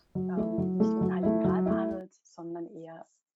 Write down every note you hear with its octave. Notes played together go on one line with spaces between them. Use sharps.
F#3
A3 E4
F#3
A3 E4
F#3
A3 E4
F#3
A3 E4